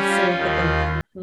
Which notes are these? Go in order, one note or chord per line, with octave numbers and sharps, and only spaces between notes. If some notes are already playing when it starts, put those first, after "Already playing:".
Already playing: G3 C#4
F4
D#2 D#3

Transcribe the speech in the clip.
いっそのことみたいな。